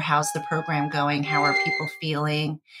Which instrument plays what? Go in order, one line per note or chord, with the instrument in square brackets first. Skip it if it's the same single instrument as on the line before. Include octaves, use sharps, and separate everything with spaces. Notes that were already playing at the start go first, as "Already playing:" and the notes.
[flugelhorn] G#5
[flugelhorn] G4 [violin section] C7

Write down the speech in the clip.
How's the program going? How are people feeling?